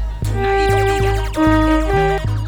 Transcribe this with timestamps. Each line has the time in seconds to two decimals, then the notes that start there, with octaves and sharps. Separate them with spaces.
0.36 G4
1.36 D#4
1.87 G4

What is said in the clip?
Tonight every gyal a turn a devil